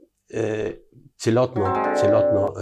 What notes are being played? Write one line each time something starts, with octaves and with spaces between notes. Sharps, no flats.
F#3
C4
G#3
D3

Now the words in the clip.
eh, celotno, celotno